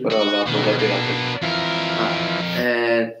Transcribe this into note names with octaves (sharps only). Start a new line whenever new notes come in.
F#4
B2 D#3
A#3 D4
F2 E3 F3 A#4